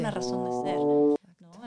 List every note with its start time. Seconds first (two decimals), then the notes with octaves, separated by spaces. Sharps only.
0.15 B2
0.62 D3